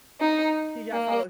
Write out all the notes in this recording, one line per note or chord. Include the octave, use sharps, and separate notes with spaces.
D#4
A#3